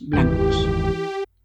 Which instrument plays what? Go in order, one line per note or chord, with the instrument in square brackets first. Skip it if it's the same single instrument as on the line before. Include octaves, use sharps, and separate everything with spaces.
[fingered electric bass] F#1 D#2 G#2 [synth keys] E3 G5 [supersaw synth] G4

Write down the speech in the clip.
blancos,